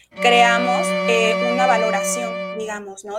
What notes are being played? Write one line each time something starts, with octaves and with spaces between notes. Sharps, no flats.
F#3 D5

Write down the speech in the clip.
creamos eh, una valoración, digamos, ¿no?